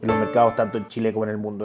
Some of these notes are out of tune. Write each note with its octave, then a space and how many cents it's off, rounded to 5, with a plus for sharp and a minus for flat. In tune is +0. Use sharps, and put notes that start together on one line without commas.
D4 +0 A4 +0 C#5 -25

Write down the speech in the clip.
en los mercados tanto en Chile como en el mundo.